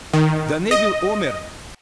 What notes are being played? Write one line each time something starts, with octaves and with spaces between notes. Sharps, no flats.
D#3
D#5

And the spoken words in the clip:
Да не бил Омер